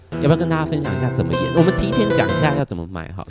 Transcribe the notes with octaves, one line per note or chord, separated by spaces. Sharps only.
E2 C3 E3
E2 C3 E3 C5
C5
E2 C3 E3 D5
C5
B4
D#2 C#3 E3 C5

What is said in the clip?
要不要跟大家分享一下怎么演？我们提前讲一下要怎么买好了。